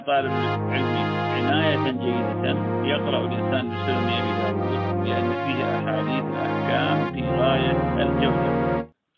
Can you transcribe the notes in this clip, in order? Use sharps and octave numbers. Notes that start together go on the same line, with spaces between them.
G#2 D#3 F4 G#4
F4 G#4
D#4 G4
G#2 F3 A#3 C#4
A#3
C4
G2 F3 F4 G#4
D#4 G4
C#4 F4
G#2 D#3
C4 D#4
C#4 F4
D#2 C#3 F3 C4
A#3 C#4